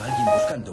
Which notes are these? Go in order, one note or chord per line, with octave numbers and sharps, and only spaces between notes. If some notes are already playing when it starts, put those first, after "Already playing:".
G#5
D#5